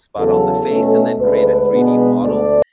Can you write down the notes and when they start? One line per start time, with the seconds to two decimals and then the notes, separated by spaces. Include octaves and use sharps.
0.17 E2 C#3 F#3 A4
0.68 B2 A3 C#4
1.19 D2 D3 G#3 B4
1.71 B2 G#3 B3 D4
2.22 D2 D3 A3 D5